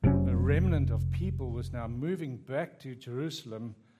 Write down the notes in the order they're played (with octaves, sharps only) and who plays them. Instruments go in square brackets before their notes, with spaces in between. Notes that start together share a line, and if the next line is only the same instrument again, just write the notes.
[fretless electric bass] F1 C3 F#3 C#4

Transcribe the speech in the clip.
a remnant of people was now moving back to Jerusalem